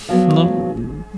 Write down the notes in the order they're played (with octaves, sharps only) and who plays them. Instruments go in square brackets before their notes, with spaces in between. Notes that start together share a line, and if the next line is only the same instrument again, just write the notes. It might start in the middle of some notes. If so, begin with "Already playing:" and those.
[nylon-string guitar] F3 F#3 B3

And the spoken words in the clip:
no,